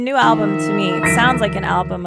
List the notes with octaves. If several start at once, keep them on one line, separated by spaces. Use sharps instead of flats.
D#3 F3 A#4 E5
D2 E3 F#3 A#6 B6 D7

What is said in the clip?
new album, to me, it sounds like an album